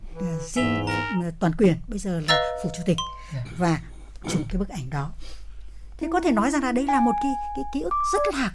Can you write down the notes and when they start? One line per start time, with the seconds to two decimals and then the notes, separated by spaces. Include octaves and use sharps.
0.13 E3
0.56 E2 G#2 E5 G#5 F7 G7
0.87 A#4 A#5
2.28 B4 D#5 F5 A#5 E6 A6
2.98 C6
6.01 E4
6.89 G#5
7.91 D6
8.17 D5